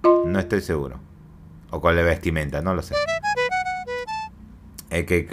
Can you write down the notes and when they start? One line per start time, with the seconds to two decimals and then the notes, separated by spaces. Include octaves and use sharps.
0.04 F4 D#5 C6
2.93 D5
3.07 E5
3.23 G#5
3.36 B4
3.50 F#5
3.65 F#5
3.86 B4
4.07 A5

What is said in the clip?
No estoy seguro. O con la vestimenta, no lo sé. que,